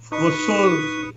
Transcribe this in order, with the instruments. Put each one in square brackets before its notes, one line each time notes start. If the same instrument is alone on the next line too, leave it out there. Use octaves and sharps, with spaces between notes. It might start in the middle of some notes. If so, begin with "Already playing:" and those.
[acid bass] D#4 [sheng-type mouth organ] B4 C#6 D#6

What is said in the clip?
was so